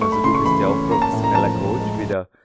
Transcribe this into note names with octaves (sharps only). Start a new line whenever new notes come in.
A3 C#6
B5
C#3 C6
C#6
E3 B5
C#4
A#3 A#5
A5
A2
A#5
F3 A5
A2
G#3